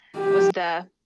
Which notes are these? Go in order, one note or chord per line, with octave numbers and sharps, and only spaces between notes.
G4